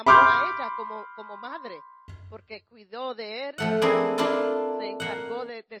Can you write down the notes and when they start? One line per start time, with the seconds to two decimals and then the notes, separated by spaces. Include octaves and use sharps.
0.06 B5 C6 D6 F6 G6
3.58 F3 A3 F#5
3.82 A#3 C4 D4 E4 G#4
4.18 A#3 D4 E4 F4 A4
5.00 A#3 F#5